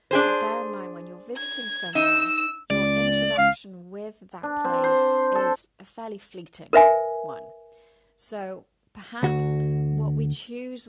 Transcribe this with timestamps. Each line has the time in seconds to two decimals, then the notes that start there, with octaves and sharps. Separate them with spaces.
0.11 D4 G#4 C5
1.37 G#6
1.95 D#4 E6 E7
2.70 C#2 D5
3.38 C#2 F5
4.43 D4
4.64 C4
4.84 C5
5.35 A4
6.73 A#4 B4 E5 G#5
9.23 D2 F#4